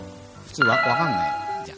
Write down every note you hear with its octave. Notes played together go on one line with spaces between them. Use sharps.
F6
E5
G#5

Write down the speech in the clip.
普通わ分かんないじゃん。